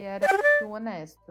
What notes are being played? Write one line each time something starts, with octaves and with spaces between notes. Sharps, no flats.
D5
G5
G4
G#4
D5